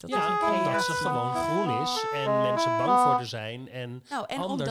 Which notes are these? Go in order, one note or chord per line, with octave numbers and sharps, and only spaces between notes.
G#4
E4
B4
B3
E4
B3
A4
G#3
E4
B3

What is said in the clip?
Dat is ja, een creatie. omdat ze gewoon groen is en mensen bang voor haar zijn en, nou, en anders